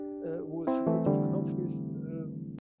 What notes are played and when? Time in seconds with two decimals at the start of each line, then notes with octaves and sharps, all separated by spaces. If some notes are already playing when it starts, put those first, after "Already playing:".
Already playing: D4 G4
0.67 C4 E4
0.87 E3 A3
1.06 D3 G3